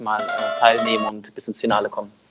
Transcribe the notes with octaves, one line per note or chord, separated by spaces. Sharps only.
E5
F5
D5 E5
D#5
E5
C#5 D#5